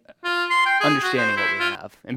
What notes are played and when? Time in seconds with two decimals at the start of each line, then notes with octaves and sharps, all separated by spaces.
0.24 F4
0.50 C6
0.66 G5
0.81 G#4
1.03 F#4
1.18 C5
1.37 E4
1.59 F4